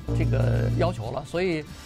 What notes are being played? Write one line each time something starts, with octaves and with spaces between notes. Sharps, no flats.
A#1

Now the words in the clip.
这个要求了，所以